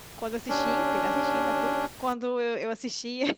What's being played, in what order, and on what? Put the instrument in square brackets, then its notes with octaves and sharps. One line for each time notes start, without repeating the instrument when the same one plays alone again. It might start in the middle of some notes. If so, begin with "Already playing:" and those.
[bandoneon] D#2 C#4 D4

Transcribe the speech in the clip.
Quando assisti, porque eu já assisti, né? Tudo. Quando eu, eu assisti